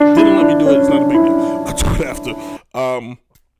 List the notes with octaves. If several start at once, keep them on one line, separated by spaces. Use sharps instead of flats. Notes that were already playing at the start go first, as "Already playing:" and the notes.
Already playing: D4
E4
D4
C#4
D4
E4